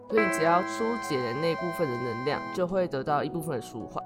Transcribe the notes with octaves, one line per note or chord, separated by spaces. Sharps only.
E4 G5 C6